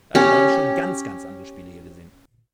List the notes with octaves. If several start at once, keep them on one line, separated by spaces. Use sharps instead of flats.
C#4 G4